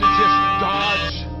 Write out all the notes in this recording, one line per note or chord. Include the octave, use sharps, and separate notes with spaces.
G3 D6
D3
E3